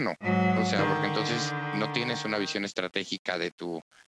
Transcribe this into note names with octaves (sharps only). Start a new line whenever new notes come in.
G#2 F#3
D3 D#3